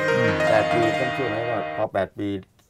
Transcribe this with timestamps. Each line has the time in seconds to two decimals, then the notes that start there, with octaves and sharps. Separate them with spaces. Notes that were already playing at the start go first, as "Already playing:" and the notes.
Already playing: G2 D#3 C5 D#5
0.08 A#4
0.24 F2 D#3
0.40 D#5
0.47 F5
0.55 D#5
0.71 G2 D#3 F5
0.83 D#5
0.94 F5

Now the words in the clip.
อืม8ปีท่านเชื่อไหมว่า พอ8ปี